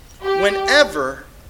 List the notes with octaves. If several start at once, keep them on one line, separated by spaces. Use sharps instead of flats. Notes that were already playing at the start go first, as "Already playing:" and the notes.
G4